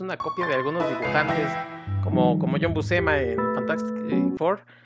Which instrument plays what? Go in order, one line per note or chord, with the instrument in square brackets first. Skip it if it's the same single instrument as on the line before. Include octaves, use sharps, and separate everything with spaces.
[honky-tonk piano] C#6
C6 A6
E4 B4 D#5
C#2 B4 C7
E3 E4 G5 A#6
[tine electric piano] G2
D#3 F3 G3 D#4
E2 G#2
G4 B6
A3 B4 B5 E6 A6
F#3 B3 C#4 F#4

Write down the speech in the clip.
una copia de algunos dibujantes como, como John Buscema en Fantastic Four